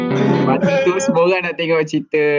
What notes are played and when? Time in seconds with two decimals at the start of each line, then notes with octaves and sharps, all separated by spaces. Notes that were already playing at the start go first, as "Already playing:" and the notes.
Already playing: F3 G3 B3
0.10 C#3 G3
0.20 G#3
0.28 F3 G3
0.34 B3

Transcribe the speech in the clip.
Lepas tu semua orang nak tengok cerita